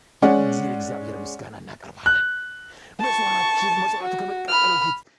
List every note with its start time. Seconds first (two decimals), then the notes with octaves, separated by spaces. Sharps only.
0.22 G#3 C#4 D5 F#5
2.06 F#6
3.00 A5 C#6
4.04 F#4
4.48 B5 F6